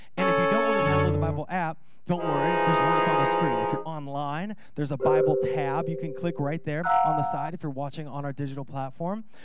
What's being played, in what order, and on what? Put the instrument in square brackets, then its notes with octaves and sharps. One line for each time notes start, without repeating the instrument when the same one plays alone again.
[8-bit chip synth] C#4 A4 C#5
[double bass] F#2 D3
[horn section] E3 F3 D#4 G#4
[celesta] G4 B4 C5
F5 F#5 A#5 E6 F#6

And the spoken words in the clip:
And if you don't want to download the Bible app, don't worry, there's words on the screen. If you're online, there's a Bible tab. You can click right there on the side if you're watching on our digital platform.